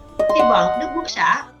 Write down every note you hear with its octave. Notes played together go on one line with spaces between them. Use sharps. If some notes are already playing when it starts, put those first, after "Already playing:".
D#5
C6
F#5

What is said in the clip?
Khi bọn Đức Quốc xã